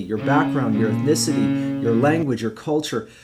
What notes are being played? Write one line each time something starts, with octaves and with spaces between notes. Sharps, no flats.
C#3
A#2
C#3
A#2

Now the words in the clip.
Your background your ethnicity your language your culture